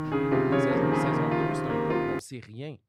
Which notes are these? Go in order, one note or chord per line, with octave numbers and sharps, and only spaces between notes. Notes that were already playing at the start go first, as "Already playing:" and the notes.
Already playing: D#3
C#3 G#4
C3 F4
C#3 C#5
F3 A#3
D#3
C#3 G#4
D#3
A#3
F4
F4
A#3
F4